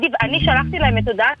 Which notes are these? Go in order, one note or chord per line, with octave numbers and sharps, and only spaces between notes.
C#3
D#2
G#1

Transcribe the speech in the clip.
דיב... אני שלחתי להם את הודעת